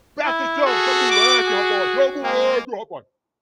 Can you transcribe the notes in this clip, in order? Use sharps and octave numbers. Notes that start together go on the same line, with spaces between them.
E4
F#4 G#4 A4
D6
G#4
G#3 A#3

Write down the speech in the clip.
Presta atenção, você é moleque, rapaz. Você é moleque, rapaz.